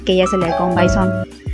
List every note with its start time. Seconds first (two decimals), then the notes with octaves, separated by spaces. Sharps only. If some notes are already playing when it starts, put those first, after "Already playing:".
0.23 D6 E6
0.48 C#5 E5 G5 G#5
0.76 G#2 F#3 C#5 E5 F6